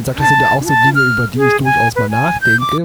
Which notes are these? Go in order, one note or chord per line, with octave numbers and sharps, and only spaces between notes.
A5
A5
F6
G#4
G#5
B4
G#5
G6
D6